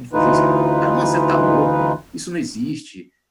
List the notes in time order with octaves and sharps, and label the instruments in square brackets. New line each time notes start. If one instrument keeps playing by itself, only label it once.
[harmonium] D2 E3 D#4 F4 B4